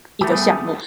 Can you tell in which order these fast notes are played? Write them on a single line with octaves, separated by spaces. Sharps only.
G4 A3 B3 G3 G#4